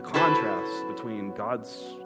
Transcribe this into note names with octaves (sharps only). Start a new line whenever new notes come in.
E4 F#4 A4 B4 C5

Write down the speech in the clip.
contrast between God's